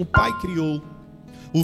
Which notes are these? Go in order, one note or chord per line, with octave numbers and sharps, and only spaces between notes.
C6 F6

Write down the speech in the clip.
o Pai criou, o